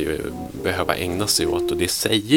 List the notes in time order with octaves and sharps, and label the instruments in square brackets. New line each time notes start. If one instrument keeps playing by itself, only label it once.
[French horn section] F#3 B3
C#3 F#3 G3 G4 A4 A#4
A2 C3 D#3
F4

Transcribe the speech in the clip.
ju behöva ägna sig åt och det säger